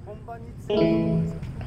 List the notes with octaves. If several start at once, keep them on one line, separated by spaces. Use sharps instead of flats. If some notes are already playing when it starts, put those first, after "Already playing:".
E3 G#3 A3 E4